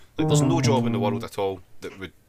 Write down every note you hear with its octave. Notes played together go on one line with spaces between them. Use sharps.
D#3
D3
C3
C3
A#2